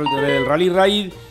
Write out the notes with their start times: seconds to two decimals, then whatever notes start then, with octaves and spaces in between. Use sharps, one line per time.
0.06 A#5
0.17 A4
0.29 B4